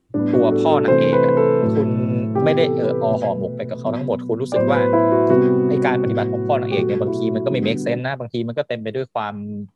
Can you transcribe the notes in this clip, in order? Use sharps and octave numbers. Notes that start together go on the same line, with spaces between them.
A2 G3 B3 D4
F#4
A4
A4
C3 E3 A3 C5
B4
A4
A2 F#3 A3
C3 E3 B3 G4
A4
B4
B2 A3
B2 F#3 B3
D5
A2 F#3 B3 C5
B4
E4
F#4
C3 G3 B3 F#4
A2 F#3 B3
G4
B2 F#3 A3 F#4
E4
F#4
D3 G3 B3